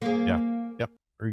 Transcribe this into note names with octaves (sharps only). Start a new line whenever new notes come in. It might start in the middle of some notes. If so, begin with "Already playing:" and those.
A#3 G#4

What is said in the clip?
Yeah. Very